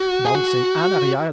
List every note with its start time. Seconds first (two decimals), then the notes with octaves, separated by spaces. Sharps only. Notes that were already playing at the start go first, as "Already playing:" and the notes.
Already playing: F#4
0.25 G#4
0.35 F#4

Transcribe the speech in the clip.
Donc c'est en arrière.